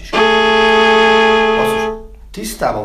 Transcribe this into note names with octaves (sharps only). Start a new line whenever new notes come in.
A3 G#4